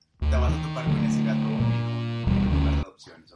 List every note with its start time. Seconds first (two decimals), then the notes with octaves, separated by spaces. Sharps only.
0.22 D2
0.49 D#3
0.87 D3 F#3 G3 A3
1.60 A#2
2.27 D#1 E2 B2 G3
2.49 D2 D3 C#4